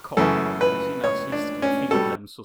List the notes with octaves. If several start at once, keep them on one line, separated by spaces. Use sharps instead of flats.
F#2 C#3 E3 A4
B4
C#5
D4
C#4
B2 G3 A4